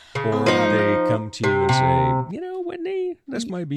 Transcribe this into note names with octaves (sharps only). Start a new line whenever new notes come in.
C#3
F3 D#4
C3
C3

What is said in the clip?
or Um, did they come to you and say, you know, Whitney, this might be